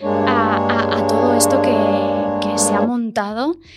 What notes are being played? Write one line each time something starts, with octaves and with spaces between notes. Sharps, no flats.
G2 G#3 A#3 D4 C#5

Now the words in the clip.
a, a- a todo esto que, que se ha montado